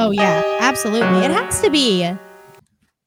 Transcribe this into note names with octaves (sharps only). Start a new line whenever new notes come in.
G4 D#5 G#5
F#3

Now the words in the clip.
Oh, yeah, absolutely. It has to be.